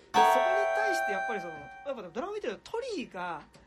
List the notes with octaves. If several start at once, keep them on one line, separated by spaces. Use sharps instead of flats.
A4 C#5 E5 F#5 G5 A5 A#5 C#6